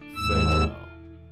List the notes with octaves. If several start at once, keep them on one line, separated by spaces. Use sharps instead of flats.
D#2 G#2 E6